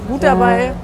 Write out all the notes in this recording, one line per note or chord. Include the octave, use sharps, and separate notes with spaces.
F#3